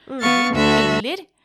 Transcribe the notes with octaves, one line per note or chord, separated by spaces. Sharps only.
B3 F5 C#6 A6
D2 D3 F#4 A4 E5